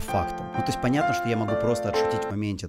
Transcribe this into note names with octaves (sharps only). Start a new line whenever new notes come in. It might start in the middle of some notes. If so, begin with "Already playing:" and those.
Already playing: A3
F3 G5
C4 G5
F4 F5
A3 D5
C4 A4